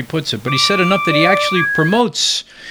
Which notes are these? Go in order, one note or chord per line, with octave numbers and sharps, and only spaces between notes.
D6
D5
G#6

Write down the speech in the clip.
puts it, but he said enough that he actually promotes,